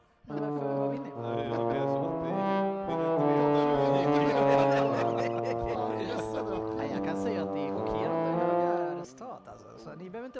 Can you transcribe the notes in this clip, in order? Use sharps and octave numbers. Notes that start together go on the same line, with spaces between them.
D3
C#3
A#2
A#2
C#3
E3
G3
E3
D3
C#3
D3
C#3
A#2
A2
A2
G2
G2
A2
E3
F3